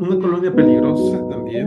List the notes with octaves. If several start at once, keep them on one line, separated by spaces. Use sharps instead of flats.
F#3
B3 D#4
F#3